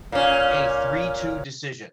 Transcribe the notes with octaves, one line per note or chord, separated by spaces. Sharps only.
A#2 C#4